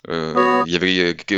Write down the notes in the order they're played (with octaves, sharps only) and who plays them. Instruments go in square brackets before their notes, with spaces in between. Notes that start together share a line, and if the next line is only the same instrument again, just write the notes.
[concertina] B3 F#4 C#5